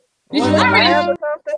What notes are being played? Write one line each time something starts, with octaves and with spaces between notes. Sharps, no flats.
G2 G3 C4 D#4
F4 F5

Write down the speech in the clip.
Did was you already? I